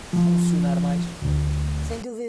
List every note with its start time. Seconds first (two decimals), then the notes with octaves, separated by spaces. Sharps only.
0.13 F3
1.22 D2